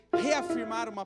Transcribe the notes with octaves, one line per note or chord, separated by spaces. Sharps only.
F4
E4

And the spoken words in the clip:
reafirmar uma